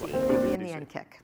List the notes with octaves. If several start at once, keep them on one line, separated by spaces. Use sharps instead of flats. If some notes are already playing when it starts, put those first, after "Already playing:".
D#2 D#3 C4
D4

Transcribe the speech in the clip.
like? It'll, be, in, in, the NCCIC,